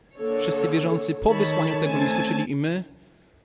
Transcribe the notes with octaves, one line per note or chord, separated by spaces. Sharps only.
D3 A#3 A4 C#5
D#3 A4 C#5 A5 B5
A3 C4 C#4 G#5 A5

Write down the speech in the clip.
Wszyscy wierzący po wysłaniu tego listu, czyli i my,